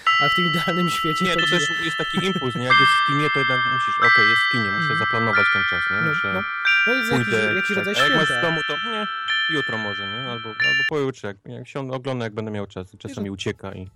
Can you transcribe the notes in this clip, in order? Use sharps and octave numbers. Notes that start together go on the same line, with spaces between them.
E6 B6 F7
A6 E7 G7
D6 G6 C7 G7
E6 G6 B6
F6 A6 D7
G6 D7 F7
E6 A6 E7 G7
A6 D7 G7
A6 D7 F7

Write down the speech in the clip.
ale w tym idealnym świecie Nie, to też o... jest taki impuls, nie? Jak jest w kinie, to jednak musisz, okej, jest w kinie, muszę Mhm. zaplanować ten czas, nie? No, Muszę, no. no jest jakiś, pójdę, jakiś tak. rodzaj A jak masz w domu, to nie, jutro może, nie? Albo, albo pojutrze, jak, jak się ogląda, jak będę miał czas, czasami ucieka i...